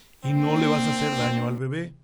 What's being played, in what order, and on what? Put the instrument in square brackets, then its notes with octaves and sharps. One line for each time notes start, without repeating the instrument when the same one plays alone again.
[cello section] A#3 D4 [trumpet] C4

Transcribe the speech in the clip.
y no le vas a hacer daño al bebé.